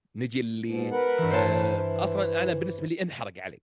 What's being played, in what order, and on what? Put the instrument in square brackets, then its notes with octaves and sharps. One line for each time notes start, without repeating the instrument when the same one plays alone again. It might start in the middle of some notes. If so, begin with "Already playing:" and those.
[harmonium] G#2 B2
A#4 B4 F#5
[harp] G2 E3
C5 A5
[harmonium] E3